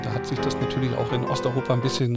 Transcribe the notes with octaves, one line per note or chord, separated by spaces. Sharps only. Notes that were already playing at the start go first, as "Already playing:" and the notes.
Already playing: E2 C3 E3 G#3 C4 F#4
G4
E2 C3 E3 G#3 C4 G#4
G#4
G#4
A#2 G3 B3 A4
C5
B4
A#4
A#2 G3 B3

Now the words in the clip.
Da hat sich das natürlich auch in Osteuropa ein bisschen